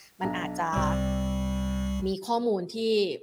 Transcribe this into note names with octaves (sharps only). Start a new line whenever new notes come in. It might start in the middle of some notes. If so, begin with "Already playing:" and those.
B1 D4 A#5
C2 C3 G3 D5 E6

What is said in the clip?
มันอาจจะมีข้อมูลที่